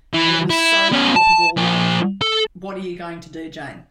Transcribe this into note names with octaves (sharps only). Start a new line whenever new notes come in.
E3
E4
B3 C#4
A5
F3 A#4
A4